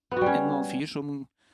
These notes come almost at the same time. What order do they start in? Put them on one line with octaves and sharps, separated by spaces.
B3 F#4 G3 C#4